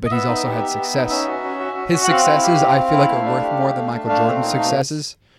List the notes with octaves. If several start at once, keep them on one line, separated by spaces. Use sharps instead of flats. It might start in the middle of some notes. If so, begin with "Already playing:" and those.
D#5
B3 E5
D#4
G4
B3
B3
D#4
C#4 E5
F#4
C#4
F#4
C#4
F#4
F#5
C4 F5
E4
G4
C4
C4
E4
A3
D4
G4
A3
A3
D4
A3 F5
C4
D#4
A3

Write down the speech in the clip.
But he's also had success. His successes, I feel like, are worth more than Michael Jordan's Michael successes,